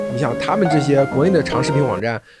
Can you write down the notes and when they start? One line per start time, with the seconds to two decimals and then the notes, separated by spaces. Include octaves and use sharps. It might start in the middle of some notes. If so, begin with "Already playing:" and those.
Already playing: G#3 C#5
0.10 C#5
0.30 C#3 C#5
0.51 C#5
0.65 F#5
0.71 D#3 F5
0.98 F5
1.12 F2
1.25 C5
1.52 D#4 A#4
1.67 A#4
1.72 C5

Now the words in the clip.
你想他们这些国内的长视频网站。